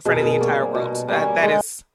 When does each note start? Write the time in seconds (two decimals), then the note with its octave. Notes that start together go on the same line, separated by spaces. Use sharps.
0.05 B2 G#4
0.14 A#4
0.23 G#4
0.40 G3 A#3 C#4
0.75 B2
1.08 G3 A#3 C#4
1.43 G#3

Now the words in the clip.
front of the entire world. Uh, that is